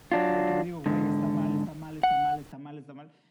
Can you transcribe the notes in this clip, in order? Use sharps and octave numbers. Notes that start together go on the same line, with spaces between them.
F#3 D4 F4
G#2 D3
F#5